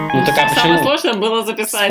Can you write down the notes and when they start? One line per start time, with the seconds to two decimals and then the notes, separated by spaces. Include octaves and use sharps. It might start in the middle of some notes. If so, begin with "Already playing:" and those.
Already playing: D#3 G#3 D#4
0.10 G#5
0.39 A5
0.54 A5
0.69 A5